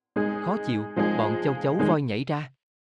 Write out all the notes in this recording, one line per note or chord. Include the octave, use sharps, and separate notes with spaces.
G#3 D#4 G#4
F3 G#3 D#4 G#4
D#3 G#3 D#4 G#4